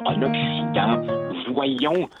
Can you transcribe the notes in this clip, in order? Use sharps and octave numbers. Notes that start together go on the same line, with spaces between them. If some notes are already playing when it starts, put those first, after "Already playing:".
Already playing: A#3
D#3
A#3
D#3
A#3
D#3
A#2 D#5
A#2 C#5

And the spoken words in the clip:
en Occident voyons